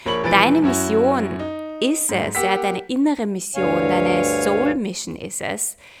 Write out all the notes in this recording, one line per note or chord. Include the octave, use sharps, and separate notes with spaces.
A#1 A#3 C#5 B5 C#6 F#7
E1 E3 F3 B4 A6 D7
F#2 C#4 E4 F#4
D#4
G#2
A#3 G4 F#5 E6 B6
D2 G2 D3 C#5 F5 G#5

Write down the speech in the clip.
Deine Mission ist es, ja, deine innere Mission, deine Soul Mission ist es,